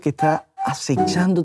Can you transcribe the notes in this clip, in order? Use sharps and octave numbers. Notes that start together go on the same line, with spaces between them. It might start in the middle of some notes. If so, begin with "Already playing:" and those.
G5
G5
F#2 D#3 G3 F#5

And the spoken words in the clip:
que está acechando